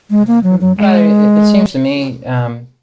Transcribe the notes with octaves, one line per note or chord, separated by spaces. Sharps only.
G#3
A#3
F#3
F#3
G#3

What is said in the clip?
Yeah. Father, it, it seems to me um,